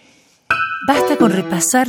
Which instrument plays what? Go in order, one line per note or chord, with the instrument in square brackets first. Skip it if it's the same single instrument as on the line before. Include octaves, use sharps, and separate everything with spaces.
[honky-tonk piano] E6 F#6 G6 D#7 E7
F#4 B4 D5
E3